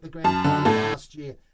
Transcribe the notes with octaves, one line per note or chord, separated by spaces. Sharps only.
F#2 A5
D3
A2 A4